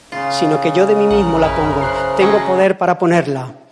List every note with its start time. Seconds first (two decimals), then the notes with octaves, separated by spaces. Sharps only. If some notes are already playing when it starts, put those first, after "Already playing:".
0.12 C#3 F4
1.10 A#1 A#4 F#5
1.43 G1 F#2 E4 B4
1.81 C5 F#6 C7
2.20 F#3 G#3 C#4 C#6 A#6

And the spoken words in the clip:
sino que yo de mí mismo la pongo. Tengo poder para ponerla